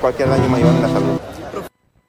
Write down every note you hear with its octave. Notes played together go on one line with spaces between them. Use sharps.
B2 D3
B2
C3
C3 E3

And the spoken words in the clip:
cualquier daño mayor en la salud.